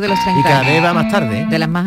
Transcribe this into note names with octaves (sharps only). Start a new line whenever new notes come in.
B1 A#5
G5 A5
A3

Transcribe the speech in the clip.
de los 30 y cada años. vez va más tarde. ¿eh? De las más